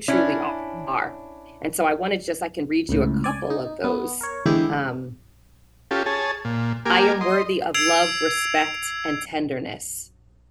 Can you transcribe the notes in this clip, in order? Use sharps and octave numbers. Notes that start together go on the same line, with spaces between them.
C#4 D4 E4
C#2 A2
D5 G#5
D#4
B3
A#4 C#5
D3 E3 G#3 B3 E4 G4
C#4 F4 G4 A4
G#4 C#5 A5
A#2
A#3 G4 A#4 G#5 D6
D#5 C6
E6 G#6 C7 D7 F7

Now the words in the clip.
truly are. And so I wanted just, I can read you a couple of those. Um, I am worthy of love, respect, and tenderness.